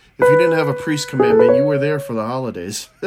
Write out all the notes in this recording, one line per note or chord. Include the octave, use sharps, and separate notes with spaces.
B4
G#4
A4
B4
C#5